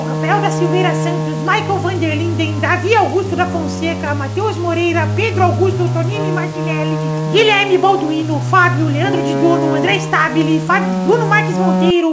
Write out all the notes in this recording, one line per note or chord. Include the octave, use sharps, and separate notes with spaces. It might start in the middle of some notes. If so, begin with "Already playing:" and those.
Already playing: D#3
G#2
F#2
G#2
G#2
G#2
B2
D#3
D#3
C#3
B2
B2
C#3
D#3
D#3
F#3
D#3
F#3